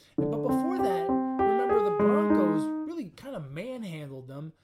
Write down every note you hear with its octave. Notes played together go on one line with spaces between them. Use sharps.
D3
C4
G4
C4
G4
G#4
G#3
D#4